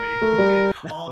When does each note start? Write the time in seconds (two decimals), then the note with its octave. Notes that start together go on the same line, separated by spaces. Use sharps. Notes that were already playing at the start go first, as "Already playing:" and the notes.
Already playing: A#4
0.22 A3
0.38 G3